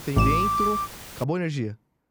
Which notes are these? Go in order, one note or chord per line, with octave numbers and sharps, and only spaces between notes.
A1 D6 E7